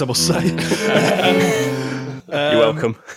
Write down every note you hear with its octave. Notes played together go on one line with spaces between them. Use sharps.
E2
G#3 A4
G3 C#4 A4
C3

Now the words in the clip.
I must say. um, You're welcome.